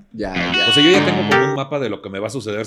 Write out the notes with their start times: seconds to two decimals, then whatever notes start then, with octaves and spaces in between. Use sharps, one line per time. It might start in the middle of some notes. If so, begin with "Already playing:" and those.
0.36 F2
0.54 F#4
0.94 G#2 D3 D#4
1.31 G4 A4 A#4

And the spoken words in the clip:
Ya, ya. O sea, yo ya tengo como un mapa de lo que me va a suceder